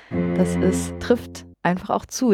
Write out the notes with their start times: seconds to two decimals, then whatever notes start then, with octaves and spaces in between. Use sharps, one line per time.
0.12 F2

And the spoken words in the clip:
mhm. das ist, trifft einfach auch zu.